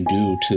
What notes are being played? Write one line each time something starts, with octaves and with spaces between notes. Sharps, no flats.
G#5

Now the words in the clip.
do to